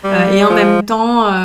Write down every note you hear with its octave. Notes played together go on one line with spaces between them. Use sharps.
G3
F3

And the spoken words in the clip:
et en même temps,